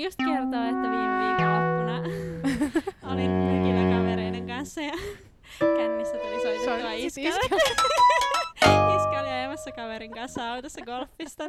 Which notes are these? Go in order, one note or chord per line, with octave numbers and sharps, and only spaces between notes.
C4
F#4
E3
F#2 F#3
E4 D5
B4
G#5
E6
B5
C#5
E6
G1 D#5 F5 F#5 G#5 D6